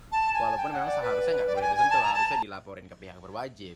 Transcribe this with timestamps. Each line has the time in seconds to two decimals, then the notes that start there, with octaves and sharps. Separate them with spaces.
0.12 A5
0.34 G#5
0.57 G5
0.72 F#5
0.87 D5
1.02 B4
1.47 D5
1.56 G5
1.61 G#5
1.76 G#5
1.90 A5
2.03 A#5
2.14 A5